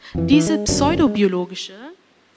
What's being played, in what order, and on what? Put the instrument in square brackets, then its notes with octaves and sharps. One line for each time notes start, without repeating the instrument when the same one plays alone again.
[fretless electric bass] F2 E3
E3
G#3
G1 F#2 C3 D4
G#3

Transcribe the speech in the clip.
Diese pseudobiologische